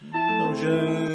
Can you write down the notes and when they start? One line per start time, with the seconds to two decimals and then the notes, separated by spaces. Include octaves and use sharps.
0.14 E4 A5
0.29 A3
0.44 C4
0.59 A3
0.73 E4
0.88 A3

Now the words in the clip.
No, že,